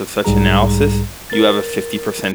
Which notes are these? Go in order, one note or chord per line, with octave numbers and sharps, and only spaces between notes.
B1 G#2 G3 G#4 A#5
A#4 A6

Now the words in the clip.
of such analysis, you have a 50%